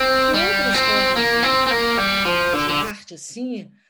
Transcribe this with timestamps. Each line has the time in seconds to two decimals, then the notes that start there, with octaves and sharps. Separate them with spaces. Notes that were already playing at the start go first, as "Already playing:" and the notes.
Already playing: C4
0.34 G3
0.74 C4
1.16 A#3
1.43 C4
1.67 C4
1.71 A#3
1.97 G3
2.25 F3
2.53 D3
2.69 D3